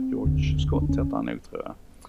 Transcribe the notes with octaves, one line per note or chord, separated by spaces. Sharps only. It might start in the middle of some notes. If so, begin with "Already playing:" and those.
Already playing: C4
F1 D#2 D3
C#4
D4
C#4